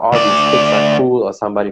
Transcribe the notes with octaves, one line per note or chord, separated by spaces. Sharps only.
D2 D5